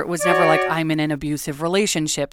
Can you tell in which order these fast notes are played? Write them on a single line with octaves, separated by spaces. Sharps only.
D5 C#5 F#4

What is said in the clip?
It was never like I'm in an abusive relationship.